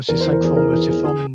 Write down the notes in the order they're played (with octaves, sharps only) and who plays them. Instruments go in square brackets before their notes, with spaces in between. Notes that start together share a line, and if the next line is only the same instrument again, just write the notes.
[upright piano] E2 A#4
E3 C5
A#4
E2 G#4
E3 A#4
E3 G#4
E2 G#4
G#4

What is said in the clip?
ces cinq formes, ces formes